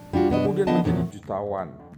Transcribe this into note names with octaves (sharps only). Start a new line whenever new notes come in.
G3 D4 F4 F#4
B2 B3 D4 D#5
D3
D3 F3 B3 D4 D#5 A5
E2 A#2 F3 F#3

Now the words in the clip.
kemudian menjadi jutawan